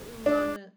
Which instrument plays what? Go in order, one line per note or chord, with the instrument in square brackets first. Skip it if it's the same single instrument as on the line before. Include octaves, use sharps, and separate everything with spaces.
[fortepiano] D4